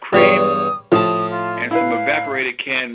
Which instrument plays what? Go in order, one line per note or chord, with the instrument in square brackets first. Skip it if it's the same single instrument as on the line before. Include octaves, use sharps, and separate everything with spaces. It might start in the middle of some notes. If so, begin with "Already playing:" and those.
[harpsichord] E2 G2 C#5 [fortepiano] G3 [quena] D#6
[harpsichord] A2 A5 [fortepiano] F3 [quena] D#6
[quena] F4
[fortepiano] E4 B4 [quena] F5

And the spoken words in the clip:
cream and some evaporated canned